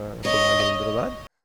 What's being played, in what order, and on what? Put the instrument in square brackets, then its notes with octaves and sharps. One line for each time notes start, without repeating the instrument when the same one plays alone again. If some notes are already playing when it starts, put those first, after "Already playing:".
[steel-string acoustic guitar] C#5 [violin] D#5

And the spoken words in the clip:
som er gründere der.